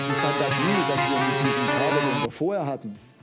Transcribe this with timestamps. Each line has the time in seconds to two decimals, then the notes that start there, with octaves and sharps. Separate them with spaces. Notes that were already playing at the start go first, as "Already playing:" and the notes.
Already playing: C#3
0.10 A4
0.19 G#4
0.51 C#3 G#4
0.59 C3 G4
0.68 C#3
0.74 F#4
0.98 C#3 F4
1.16 F#4
1.21 G4
1.44 C#3 G#4
1.68 D4
1.92 D4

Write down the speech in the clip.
Die Fantasie, dass wir mit diesem Kader, den wir vorher hatten,